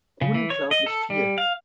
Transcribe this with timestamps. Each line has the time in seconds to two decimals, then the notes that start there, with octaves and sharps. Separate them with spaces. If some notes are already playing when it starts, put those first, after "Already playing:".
0.21 C#3
0.34 E3
0.50 C#5
0.71 D#5
0.86 A4
1.10 G3
1.38 F5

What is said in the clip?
unglaublich viel.